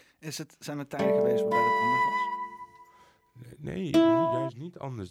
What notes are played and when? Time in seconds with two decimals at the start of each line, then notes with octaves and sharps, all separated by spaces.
0.99 G3 A3
1.51 F4 B5
3.94 E4